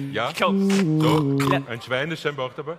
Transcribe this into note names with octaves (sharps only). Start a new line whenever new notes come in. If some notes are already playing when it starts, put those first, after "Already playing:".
Already playing: C#3
G3
D#3
C#3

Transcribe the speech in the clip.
Ja. So, So, ein Schwein ist scheinbar auch dabei.